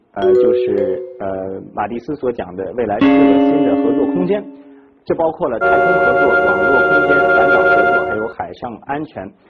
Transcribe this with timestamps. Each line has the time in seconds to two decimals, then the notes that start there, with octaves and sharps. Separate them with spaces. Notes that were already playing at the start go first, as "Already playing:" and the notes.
0.22 F#4
0.35 B4
0.78 C5
3.01 C#4 D4 G#4 C#5 F5
5.62 D#2 F#3 F5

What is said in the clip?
呃，就是呃，马蒂斯所讲的未来四个新的合作空间，这包括了太空合作、网络空间、反导合作，还有海上安全。